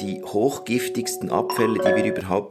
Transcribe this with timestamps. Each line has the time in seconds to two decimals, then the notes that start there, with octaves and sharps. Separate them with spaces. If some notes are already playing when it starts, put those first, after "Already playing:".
Already playing: F#4 C#5 F#5
0.20 F#5
0.48 F#5
0.75 F#4
1.03 F#5
1.31 F#4
1.50 B5
1.58 F#4 C#6
1.79 C#5
1.86 F#4 D#5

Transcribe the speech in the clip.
die hochgiftigsten Abfälle, die wir überhaupt